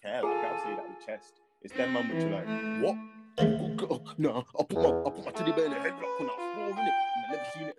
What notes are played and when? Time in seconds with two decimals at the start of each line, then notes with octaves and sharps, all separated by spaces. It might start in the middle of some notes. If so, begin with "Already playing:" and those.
0.23 F4 G#4 A4 G#5
1.72 C4
2.14 E3
2.45 A3
3.38 D#3 F3 G#3 A3
4.75 E2
5.34 A3
5.68 C#4
6.01 B4
6.38 F4
6.77 G5
7.30 D5